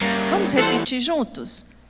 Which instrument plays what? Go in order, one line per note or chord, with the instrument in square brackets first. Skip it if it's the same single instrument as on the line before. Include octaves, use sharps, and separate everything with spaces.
[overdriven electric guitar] G2 [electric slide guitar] A#3 C#4 A#4
[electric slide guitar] E3 G3 [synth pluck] A4 C5 [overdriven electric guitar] F#5